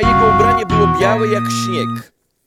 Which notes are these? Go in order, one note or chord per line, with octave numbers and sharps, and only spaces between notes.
F#1 C2 F#4 F5
E2 B2 E3 F#4
A#2 A#3 C#5
D#6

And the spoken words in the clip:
jego ubranie było białe jak śnieg.